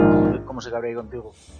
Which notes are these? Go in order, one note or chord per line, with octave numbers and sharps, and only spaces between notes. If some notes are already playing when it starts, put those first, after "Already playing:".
Already playing: A#1 G#2 D#3 A#3 F4